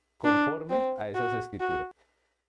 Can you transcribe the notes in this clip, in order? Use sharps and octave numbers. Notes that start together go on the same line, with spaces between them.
D4
C4
F#4
F#4